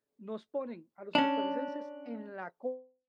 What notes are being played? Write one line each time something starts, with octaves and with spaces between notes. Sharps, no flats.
C#4 D4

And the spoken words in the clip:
nos ponen a los costarricenses en la